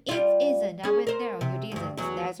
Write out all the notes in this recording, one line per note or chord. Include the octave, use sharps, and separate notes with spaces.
G3 F4
C#4 G#4
A#4 C5
C3
D2 G2
E2 F#3